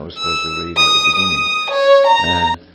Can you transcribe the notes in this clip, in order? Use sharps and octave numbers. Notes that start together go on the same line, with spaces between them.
E6
D#6
D#6
C#5
A#5